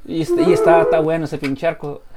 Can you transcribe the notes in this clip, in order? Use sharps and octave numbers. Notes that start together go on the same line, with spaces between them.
F4
E4
G#4
A4
F4
G#4
B4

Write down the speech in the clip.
Y, este- y está, está bueno ese pinche arco.